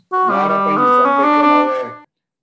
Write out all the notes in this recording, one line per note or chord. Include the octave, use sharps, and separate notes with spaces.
F#4
G3
G3
B3
C#4
D4
D4